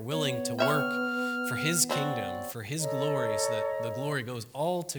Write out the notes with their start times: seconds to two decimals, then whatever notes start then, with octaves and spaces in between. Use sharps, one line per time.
0.11 B3 C#5
0.58 C#5 E5 G5 F6
1.89 F#3 C4 F#4 D5
2.80 A4 C#5 D#5 A#5